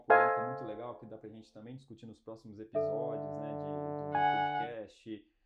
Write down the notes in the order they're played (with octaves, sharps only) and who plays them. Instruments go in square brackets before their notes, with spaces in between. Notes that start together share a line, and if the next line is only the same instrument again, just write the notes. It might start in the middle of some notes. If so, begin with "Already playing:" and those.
[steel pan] A4 C5 D#5 F5 G#5
[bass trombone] D3 [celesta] A4 E5
[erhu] F#5 [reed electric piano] G#5